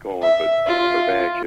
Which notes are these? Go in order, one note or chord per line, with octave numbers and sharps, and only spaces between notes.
E5
F4